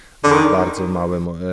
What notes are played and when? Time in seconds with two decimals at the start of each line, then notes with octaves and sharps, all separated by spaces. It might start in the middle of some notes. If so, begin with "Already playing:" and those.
0.24 D3
0.32 D#3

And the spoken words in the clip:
w bardzo małym e,